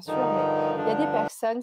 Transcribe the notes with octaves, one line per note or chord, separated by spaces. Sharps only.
G2 D3 D#3 F3 D#4
D3 D4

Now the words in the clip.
sûr, mais il y a des personnes,